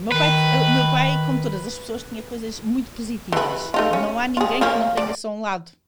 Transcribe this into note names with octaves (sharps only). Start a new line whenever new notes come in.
D#3 B4
E3 B4
A3 D#4 F4
C#4
F4 G#4
F3 A#3 C#4
D5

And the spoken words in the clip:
O meu, pai, o meu pai, como todas as pessoas, tinha coisas muito positivas. Não há ninguém que não tenha só um lado.